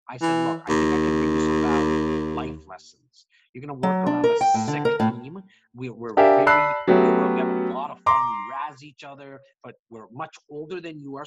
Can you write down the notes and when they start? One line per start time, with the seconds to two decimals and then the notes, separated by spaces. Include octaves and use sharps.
0.21 E3
0.69 D#2
3.83 F#3
4.06 D4
4.24 A#4
4.41 G5
4.54 A2
4.68 D3
4.85 A#4
5.00 A2
6.17 D4 G4 A#4 E5 F5 G#5
6.46 D5 A5 B5 E6 F#6 C7
6.87 F#3 A3 B3 C#4 F#4 G4
8.06 A#5 C6 D6